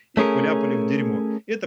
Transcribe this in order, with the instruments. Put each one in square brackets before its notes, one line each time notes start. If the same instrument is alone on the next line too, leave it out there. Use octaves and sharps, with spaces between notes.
[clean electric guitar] A3 C#4 G#4 A#4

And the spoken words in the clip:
их вляпали в дерьмо. Это